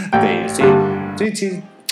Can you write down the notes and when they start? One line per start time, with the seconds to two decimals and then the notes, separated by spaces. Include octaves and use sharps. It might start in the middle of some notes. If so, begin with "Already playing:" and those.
0.13 A1 G5
0.61 G2 D3 G3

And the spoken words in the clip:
对，所以所以其实